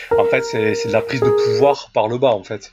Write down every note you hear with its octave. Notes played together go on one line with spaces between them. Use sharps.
A#4
G#4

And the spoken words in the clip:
En fait, c'est de la prise de pouvoir par le bas, en fait.